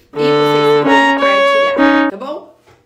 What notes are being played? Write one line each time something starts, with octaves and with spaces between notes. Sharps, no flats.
D3 A4
C#4 A#5
C#5
C#4 D#4